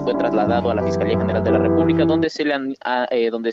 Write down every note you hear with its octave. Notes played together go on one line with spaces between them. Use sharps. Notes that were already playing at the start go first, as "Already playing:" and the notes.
Already playing: D3 G3 C#4 E4
G3 C#4 E4
F#2
E3 B3 E4 G4
F#2
E3 B3 E4 G4
E3